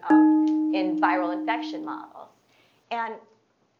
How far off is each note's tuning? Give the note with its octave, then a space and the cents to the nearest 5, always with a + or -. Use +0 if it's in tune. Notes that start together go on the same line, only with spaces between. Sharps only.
D#4 -10